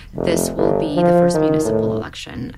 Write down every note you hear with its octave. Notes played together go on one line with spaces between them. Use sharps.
F1
G1
F3
D#3
A2